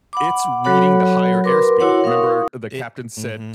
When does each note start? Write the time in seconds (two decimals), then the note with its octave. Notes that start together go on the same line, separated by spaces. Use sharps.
0.13 F#5 B5 D6
0.64 F#3 F#4 A4 C#5 F#5 B5
1.44 A#4 B4 C6 D6
1.80 E4 F#4 C#5 F#5 C6
2.04 A#4 F5 C#6 D#6